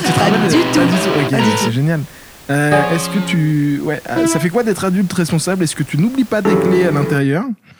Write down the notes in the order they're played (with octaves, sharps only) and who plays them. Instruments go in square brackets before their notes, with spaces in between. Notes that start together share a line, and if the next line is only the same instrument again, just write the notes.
[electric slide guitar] C#3 E3 G#3 B3 F#4
B2 C4 D#4 G4 B4
D#4 E4 G4 C#5
A4 B4 A#5
[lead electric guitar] F3 [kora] C#4 G#4 [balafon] D5 F#5 G#5
[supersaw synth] E4
[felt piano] G2 C#3 [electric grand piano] E3 F#3 [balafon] G4 [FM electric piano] A4